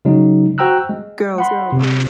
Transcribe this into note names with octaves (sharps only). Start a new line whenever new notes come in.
C#3 F#3 G#3 D#4
F#4 C5 G5 A#5 E6 F#6
G#3
F#5 B5 C6
C3